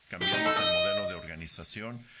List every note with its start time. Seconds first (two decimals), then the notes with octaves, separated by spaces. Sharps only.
0.22 G4
0.33 D#4
0.45 A4
0.57 D#5